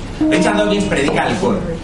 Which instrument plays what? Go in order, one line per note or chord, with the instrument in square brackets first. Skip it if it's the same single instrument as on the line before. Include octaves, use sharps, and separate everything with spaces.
[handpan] D#4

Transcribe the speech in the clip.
Richard Dawkins predica alcohol.